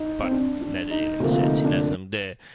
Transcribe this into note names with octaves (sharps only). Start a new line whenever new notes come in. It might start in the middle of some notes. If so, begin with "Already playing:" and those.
Already playing: D#4
C4
D4
D4
D#4
D2 C3 F3 A#3
F4
D#4
D4